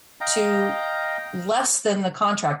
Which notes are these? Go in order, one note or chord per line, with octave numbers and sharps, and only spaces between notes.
D#5 F5 G5 A#5